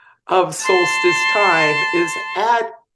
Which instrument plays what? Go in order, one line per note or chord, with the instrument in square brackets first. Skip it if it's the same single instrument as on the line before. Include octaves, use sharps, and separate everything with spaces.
[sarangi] A5 [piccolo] C6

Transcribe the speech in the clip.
of solstice time is at